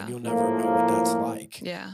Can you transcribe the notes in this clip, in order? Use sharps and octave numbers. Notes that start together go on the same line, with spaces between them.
A2 F3 A#3